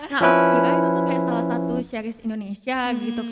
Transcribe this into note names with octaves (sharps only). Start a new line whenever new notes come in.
F3 C#4 E4 B4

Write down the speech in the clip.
nah aku kira itu tuh kayak salah satu series Indonesia gitu Hmm.